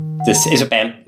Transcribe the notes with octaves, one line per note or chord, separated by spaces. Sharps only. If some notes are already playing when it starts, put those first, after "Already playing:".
Already playing: D#3
F#5
A#5
D#3